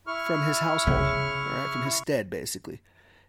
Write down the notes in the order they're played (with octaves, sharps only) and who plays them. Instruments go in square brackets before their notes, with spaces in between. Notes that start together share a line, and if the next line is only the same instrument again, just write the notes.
[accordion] E4 C#6 F6
[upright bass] C#3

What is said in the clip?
from his household, all right, from his stead, basically